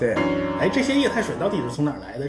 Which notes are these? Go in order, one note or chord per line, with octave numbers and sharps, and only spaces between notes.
F#2 E3 C#4 D4 C7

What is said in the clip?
对。哎，这些液态水到底是从哪儿来的？